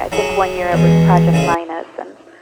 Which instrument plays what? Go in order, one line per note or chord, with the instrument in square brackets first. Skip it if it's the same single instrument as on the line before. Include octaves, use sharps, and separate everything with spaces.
[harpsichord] F#3 E4 G#4
E2 B2 G#3
C#3 G#3 E4 G#4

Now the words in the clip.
I think one year it was Project Linus, and